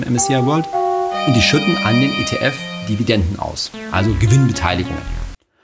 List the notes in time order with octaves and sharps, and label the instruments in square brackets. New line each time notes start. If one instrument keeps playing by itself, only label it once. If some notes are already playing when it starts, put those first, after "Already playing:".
[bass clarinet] G4 [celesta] G5
[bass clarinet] F#4 [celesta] F5 G5
[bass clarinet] G3 [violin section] D#5 D7
[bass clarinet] F3
[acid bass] A3
E4
B1
F4
C#4
A#2
C#4
E1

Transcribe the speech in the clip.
MSCI World. Und die schütten an den ETF Dividenden aus, also Gewinnbeteiligungen.